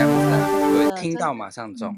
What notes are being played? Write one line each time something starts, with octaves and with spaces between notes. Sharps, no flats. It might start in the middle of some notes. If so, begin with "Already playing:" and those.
Already playing: D3 D4
G4
D4
A4